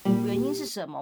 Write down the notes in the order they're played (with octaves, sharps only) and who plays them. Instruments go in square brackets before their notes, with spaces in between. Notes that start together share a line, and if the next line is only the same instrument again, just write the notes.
[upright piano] A#2 [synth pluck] G3
[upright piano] G4